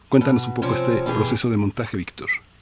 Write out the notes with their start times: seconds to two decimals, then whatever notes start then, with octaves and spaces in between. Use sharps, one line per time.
0.21 B2
0.62 C3 F3 C4 C#4
1.06 B2 E3 G4 G#4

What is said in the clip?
Cuéntanos un poco este proceso de montaje, Víctor.